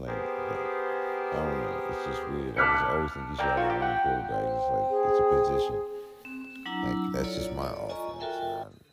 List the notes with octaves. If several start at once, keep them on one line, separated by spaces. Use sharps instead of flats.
B3 G4 G#4 A#4 C5
A5 D6 F6 F#6 B6 C#7
A#3 C4 D5 G5 A#5
F4 F#4
G4
F#5 G5
C4
G#4
C4
F#3 D4 E4 F#5 A#5 E6
F4 A4 C#5 D5
D5
F4 D#5 G#5 A#5 C#6
F4 F#4 A4 A#4 E5 G5